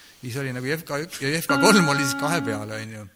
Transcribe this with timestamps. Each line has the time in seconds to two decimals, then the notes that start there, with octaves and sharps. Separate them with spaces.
1.49 C#4 F6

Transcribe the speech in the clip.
siis oli nagu FK üks ja FK kolm oli siis kahe peale, on ju.